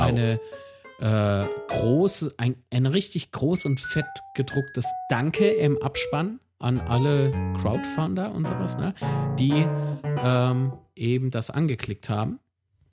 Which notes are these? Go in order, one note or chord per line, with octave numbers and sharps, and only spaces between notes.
A4
C#5
C5
D4 G#4 A#4 E5
E4 B4 C#5 E5
C#7
F#6
G5
G#6
F#5
A4
B4
E2
A#4
A4
F#2
C#4
B2 F#3 D#4
A1 C#3 C#4
D3 D#4 C5
D3
G4 B4 F#5